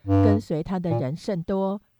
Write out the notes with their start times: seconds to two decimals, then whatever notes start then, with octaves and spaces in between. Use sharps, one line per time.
0.07 G2
0.90 A#2